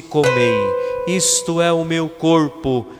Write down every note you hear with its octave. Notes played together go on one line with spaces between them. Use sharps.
B4 C5